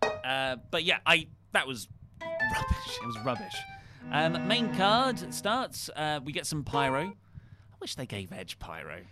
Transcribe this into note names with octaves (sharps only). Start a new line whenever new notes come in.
D#5
E4
A5
C5
B4
D6
F#5
G#5
G5
D#3 B3
A#4